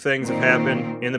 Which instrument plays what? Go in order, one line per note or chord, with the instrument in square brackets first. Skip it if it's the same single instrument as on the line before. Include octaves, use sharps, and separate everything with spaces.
[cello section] A#2 D#3 A#3 C4 F4